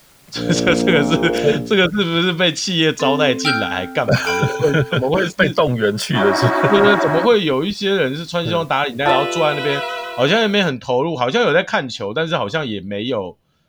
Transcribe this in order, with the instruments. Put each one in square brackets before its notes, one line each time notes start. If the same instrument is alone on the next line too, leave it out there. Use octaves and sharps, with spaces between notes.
[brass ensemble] A#1 A#2
[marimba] C4 A4
[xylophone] G5 F6 G6 [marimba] E6
[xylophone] A4 G5 B5
[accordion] C#4 D#4 E4 F#4
[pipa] G3 A4 [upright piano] F4 [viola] B4 E5 [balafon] A5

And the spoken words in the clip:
这这这个是、嗯、这个是不是被企业招待进来还干嘛的？怎么会被动员去的是？对不对？怎么会有一些人是穿西装打领带，嗯、然后坐在那边，好像也没很投入，好像有在看球，但是好像也没有，